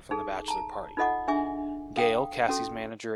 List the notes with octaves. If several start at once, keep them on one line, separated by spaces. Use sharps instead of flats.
D#4 G#4 A4
A5 A#5
D#4 F4 A4 D#5 F#5 D6
D4 G#4 E5 G#5 D6
A4 F5 G5 D#6
C#4 F#4 A4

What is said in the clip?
from the bachelor party. Gail, Cassie's manager